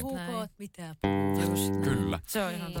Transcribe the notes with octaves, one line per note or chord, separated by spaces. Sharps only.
G2